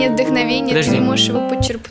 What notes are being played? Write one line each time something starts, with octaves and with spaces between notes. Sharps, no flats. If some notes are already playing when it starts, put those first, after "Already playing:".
Already playing: D3 D#4
D#3
A#3
A2 G3
C4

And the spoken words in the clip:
нет вдохновения, Подожди. ты не можешь его подчерпнуть.